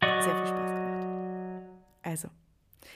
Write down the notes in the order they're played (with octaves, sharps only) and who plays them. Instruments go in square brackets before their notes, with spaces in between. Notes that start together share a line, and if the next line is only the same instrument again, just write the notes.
[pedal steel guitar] F#3 D5 D#5 C#6